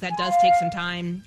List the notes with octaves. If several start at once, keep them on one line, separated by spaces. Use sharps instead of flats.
G#5
C6
F5